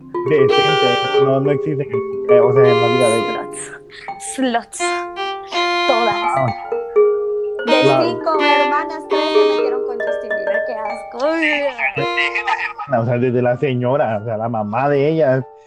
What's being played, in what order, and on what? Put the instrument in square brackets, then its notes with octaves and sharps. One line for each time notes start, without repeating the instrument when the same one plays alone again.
[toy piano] F4
G4
G#4
[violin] G4 [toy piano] A#4
[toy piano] C5
D5
C5
G#4
G4
G4
G4
G#4
G4
G#4
[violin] F4
[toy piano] G5
[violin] F4
G4
F4
[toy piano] G#5
F5
G5
A#4
G#4
C5
[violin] D#4 [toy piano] A#4
[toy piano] G4
F4
D#4
G4
[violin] D4 [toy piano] F4
[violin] D#4 [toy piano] G4
[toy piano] G#4
A#4
D#5
D5
D#5
D5
D#5
G#5
G5
G#5
G#5
[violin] F4 [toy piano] A#4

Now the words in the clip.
decente no, no existe, eh, o sea, en la vida de ellos. Sluts. Sluts. Todas. Ah, de cinco hermanas, tres se metieron con Justin Bieber. Qué asco. O sea, desde la señora, o sea, la mamá de ella.